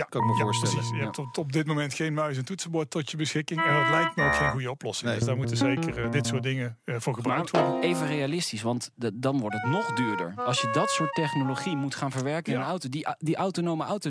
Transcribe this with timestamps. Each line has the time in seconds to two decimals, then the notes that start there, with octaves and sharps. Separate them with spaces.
0.20 A#2 A#5 B5
3.57 E4 B5
4.18 D2 D5 A#6
5.22 A#2
5.43 A#2
5.61 C#4
5.77 E3
5.90 A#1
6.04 A#2
6.25 A#2
7.55 E3 F3 C4 E4 F4 A#4 D#5
9.50 F#5
9.63 A#4
10.37 B3
10.57 C#5
11.13 A#5
11.44 C#4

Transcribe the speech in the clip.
kan ik me ja, voorstellen. Precies. Je hebt op, op dit moment geen muis en toetsenbord tot je beschikking. En dat lijkt me ook geen goede oplossing. Nee. Dus daar moeten zeker eh, dit soort dingen eh, voor gebruikt Maar worden. even realistisch, want de- dan wordt het nog duurder. Als je dat soort technologie moet gaan verwerken in een auto, die, die autonome auto,